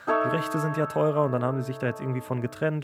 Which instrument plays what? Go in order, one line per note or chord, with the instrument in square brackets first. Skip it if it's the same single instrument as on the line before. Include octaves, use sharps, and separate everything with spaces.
[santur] D#4 A4 C#5 E5